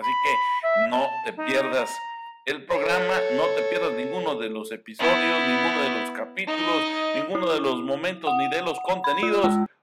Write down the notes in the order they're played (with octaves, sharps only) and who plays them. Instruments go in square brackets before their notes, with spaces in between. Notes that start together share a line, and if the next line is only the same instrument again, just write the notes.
[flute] B5
E5
A5
D#4
A#5
[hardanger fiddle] A4 C#5
[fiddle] B3 E4
D#4 D#5
[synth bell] E4
F#5
B5
F4
G#3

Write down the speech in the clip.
Así que no te pierdas el programa, no te pierdas ninguno de los episodios, ninguno de los capítulos, ninguno de los momentos ni de los contenidos